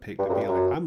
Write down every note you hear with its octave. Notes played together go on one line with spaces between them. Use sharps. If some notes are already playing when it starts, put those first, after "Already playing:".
G2
F#2
G2
F#2